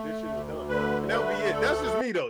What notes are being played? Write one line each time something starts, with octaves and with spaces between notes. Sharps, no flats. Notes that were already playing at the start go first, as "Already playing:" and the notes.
Already playing: A3
D2
D3 B4
A3 B4
D2 A4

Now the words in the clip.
this shit is done. And that would be it. That's just me though.